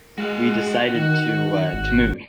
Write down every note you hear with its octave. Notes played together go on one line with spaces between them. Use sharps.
G#3 F#4 F5
D#3 F#4
G#1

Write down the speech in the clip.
we decided to, uh, to move.